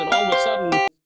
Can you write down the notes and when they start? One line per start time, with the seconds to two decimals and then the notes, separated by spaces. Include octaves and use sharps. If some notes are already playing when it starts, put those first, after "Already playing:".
Already playing: G4
0.12 F5
0.32 C5
0.72 G4